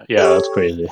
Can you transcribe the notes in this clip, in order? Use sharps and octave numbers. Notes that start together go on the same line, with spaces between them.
G4 A4 C#5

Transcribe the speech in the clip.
Yeah. That's crazy.